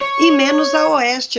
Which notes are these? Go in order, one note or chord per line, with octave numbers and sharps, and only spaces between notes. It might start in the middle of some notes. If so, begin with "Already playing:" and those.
C#5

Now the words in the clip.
e menos a Oeste.